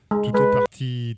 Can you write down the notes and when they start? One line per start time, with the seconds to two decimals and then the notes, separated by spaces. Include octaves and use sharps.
0.11 G#3
0.34 G#3 B4